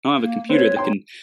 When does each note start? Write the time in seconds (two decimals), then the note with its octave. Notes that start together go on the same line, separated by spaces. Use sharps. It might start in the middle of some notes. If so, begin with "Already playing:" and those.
0.18 A#3
0.49 C4 B4 C#5
0.76 D#4 G5 C6